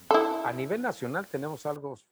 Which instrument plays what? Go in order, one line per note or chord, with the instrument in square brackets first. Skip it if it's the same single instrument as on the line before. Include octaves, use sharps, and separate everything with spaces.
[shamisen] E4 A4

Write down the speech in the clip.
¿no? A nivel nacional tenemos algo,